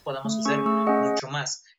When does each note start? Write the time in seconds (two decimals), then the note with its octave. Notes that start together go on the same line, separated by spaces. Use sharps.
0.25 A3
0.45 C#4 G#4 C#6 E6
0.66 A3 C#6 E6
0.87 C#4 G#4 D#5 F#5